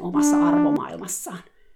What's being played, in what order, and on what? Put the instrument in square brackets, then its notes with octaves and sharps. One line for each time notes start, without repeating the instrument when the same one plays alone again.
[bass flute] D4